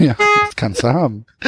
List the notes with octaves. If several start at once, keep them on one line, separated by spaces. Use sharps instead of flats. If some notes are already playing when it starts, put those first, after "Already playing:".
G#4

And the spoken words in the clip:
Ja, was kannst du haben?